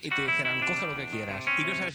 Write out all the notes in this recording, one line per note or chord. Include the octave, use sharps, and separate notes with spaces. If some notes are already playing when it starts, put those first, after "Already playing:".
G3 F#4
E2 E4
D#3 E4
C3 D4
G3
E2
D#3
C3
C4 C#4
C3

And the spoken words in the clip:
y te dijeran, coge lo que quieras. Y no sabes